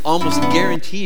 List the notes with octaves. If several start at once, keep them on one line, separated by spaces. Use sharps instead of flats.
F#2 E4
D4
D3 B3
D4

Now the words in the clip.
almost guarantee